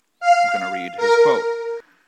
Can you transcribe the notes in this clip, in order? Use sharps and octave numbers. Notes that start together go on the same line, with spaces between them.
F5
A#4